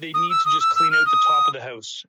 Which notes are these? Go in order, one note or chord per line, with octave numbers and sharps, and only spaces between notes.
D#6
E6
D#6
E6
E6
F6
D#6